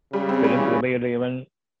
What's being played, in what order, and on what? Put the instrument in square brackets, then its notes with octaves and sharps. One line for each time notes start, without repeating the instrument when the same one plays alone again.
[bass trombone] C#3 [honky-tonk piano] G3
[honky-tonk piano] C4
G3
E3